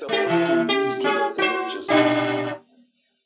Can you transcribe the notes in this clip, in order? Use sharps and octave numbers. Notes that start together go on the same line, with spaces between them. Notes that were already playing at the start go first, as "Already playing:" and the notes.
A3 G4
C3 E3
G4
C#4 G#4
F#4 C5
A#2 D4 G4